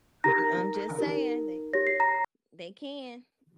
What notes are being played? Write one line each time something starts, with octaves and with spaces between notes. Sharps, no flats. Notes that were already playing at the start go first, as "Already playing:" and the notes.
D#4 G4 A#4 A#5 A#6
D#4 G4 A#4
G4 C#5 A#6
C7
A#5 A#6